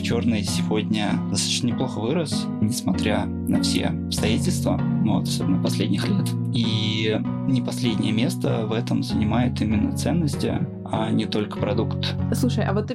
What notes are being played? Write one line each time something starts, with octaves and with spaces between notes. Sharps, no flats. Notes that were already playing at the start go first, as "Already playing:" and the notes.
Already playing: F#2 F3 G#3 C#4
G#2 F3 B3
G#2 F3 B3
G#2 D#3 G#3 B3
G#2 D#3 G#3 B3
F2 F3 A#3 C#4
F2 F3 A#3 C#4
F2 C#3 F3 A#3
F2 C#3 F3 A#3
A#2 F3 B3
A#2 F3 B3
B2 F#3 B3
B2 F#3 B3
B2 F#3 B3
B2 F#3 B3
F2 C#3 G#3
F2 C#3 G#3
G#2 D#3 F#3
G#2 D#3 F#3
F#2 C#3 F#3
F#2 C#3 F#3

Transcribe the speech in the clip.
«Черный» сегодня достаточно неплохо вырос, несмотря на все обстоятельства, ну, вот, особенно последних лет. И не последнее место в этом занимает именно ценности, а не только продукт. Слушай, а вот ты